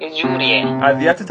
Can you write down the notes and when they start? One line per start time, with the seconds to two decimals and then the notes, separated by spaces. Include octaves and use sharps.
0.24 C3
0.63 C3